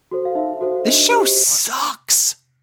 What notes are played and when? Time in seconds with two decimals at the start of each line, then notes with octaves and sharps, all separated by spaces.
0.11 F#4 A4 C5
0.25 F5
0.35 D#4 E5
0.61 F#4 A4 C5
0.85 D4 D#5
1.10 G4 C5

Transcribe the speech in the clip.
This show sucks,